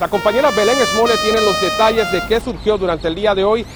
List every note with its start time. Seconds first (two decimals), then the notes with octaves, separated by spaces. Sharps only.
0.14 A#4
0.44 D5
1.05 D#5
1.36 D#5
1.97 F5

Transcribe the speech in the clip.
La compañera Belén Esmole tiene los detalles de qué surgió durante el día de hoy